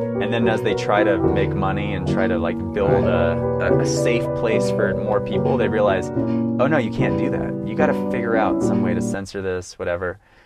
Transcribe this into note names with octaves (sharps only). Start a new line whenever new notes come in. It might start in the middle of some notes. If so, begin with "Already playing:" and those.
Already playing: A#2 A#3 A#4 B4 C#5
G4 B4
B2 F#3 B3 F#4 A#4
B4
F#4 A#4
E4 G4
G4
E2 D3 F#3 B3 F#4 A#4
F#2 E3 A#3
E2 B2 A#3 G4 B4
C#5
B4 D5
G4 B4
C#5
C#3 E3 B3 G4 B4
B4 D5
B4 D5
B2 G3 B3 B4 D5
A#4 C#5
G4 B4
F#2 C#3 F#3 A#3 G4 B4
F#4 A#4
D4 F#4
A#2 A#3 C#4 E4
C#3 E3 G3 B3
G2 F#3 B3 D4
D4
C#4 E4
E4
A#2 G3 A#3 D4 F#4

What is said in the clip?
And then as they try to make money and try to like build a, a, a safe place for more people, they realize, oh no, you can't do that. You got to figure out some way to censor this, whatever.